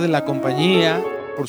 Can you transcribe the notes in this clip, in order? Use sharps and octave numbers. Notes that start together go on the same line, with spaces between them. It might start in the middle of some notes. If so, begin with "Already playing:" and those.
Already playing: C#4
D#4
E4
F#4
G#4
A4
C#5
C#5